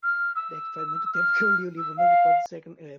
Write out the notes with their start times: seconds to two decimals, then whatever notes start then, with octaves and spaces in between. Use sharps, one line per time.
0.03 F6
0.35 E6
1.13 F6
1.78 E6
1.97 F5